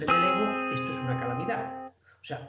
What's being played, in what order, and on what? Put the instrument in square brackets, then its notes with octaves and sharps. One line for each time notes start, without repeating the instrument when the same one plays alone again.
[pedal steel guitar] C4 G#4 E6